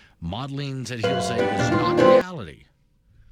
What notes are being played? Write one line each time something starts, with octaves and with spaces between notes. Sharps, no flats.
F#2 B4 F5
G3 B3 D4
A#2 D4 F5
D#2 F4
B3 C4 D4